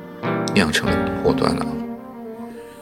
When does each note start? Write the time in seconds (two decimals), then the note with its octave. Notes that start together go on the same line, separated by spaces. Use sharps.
0.23 A#2 E3 G3
0.86 G#1 F2 G3 C#4
1.26 D2 C4